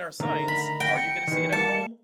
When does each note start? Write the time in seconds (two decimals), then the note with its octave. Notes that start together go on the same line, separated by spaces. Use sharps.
0.20 D3 D#3 A3 A#5
0.48 B5
0.80 G5 A#6
0.96 C#7
1.28 D#3 E3
1.52 G3 A#3 A5